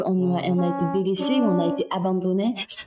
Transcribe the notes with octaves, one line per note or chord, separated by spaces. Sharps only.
C#3
C#4
C#4 D4